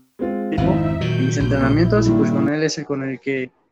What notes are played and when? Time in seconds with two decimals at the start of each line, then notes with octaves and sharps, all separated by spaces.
0.19 G#3 C4 F4
0.58 G#1 F2 C4 D#4 E4 E5 F5
1.01 A#2 D#3 F#3 G6
1.40 A#1
1.74 E4
2.06 G2 A#2 D#3